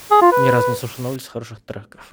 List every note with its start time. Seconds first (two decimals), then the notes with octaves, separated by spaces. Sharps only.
0.11 G#4
0.22 F4
0.32 B4